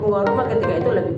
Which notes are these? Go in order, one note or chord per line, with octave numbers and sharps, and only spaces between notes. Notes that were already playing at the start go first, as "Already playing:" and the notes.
Already playing: D4
A3
G2 A#4
D3
A#3 C5
F#3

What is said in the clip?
keluar rumah ketika itu lebih